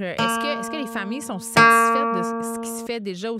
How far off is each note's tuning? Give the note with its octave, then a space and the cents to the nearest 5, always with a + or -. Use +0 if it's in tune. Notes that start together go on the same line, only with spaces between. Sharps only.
A#3 -30
A#3 -25